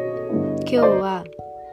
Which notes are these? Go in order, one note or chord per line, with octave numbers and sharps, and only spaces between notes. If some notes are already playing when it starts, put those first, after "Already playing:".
Already playing: B2 C#5 D#5
G2 D3 G3 B3 E4
D#5
C5 D5